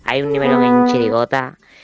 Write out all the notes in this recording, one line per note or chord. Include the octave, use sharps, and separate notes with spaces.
A4
G#4
B3